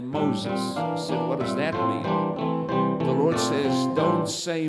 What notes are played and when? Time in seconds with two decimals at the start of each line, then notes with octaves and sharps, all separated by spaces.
0.13 A2 G3 D4
0.45 A#2 G3 C4
0.76 E3 A#3 D4 F5
1.09 E3 A#3 D4
1.40 A#2 G3 C4 E5
1.72 A2 F3 A3 C4 C5
2.04 E3 G3 A#3 D4 C5
2.36 E3 A3 C4
2.69 C3 E3 G3 C5
3.00 C3 E3 A3
3.32 A#2 A3 C4 D5
3.64 C3 F3 C4
3.97 A2 E3 G3 D4 C5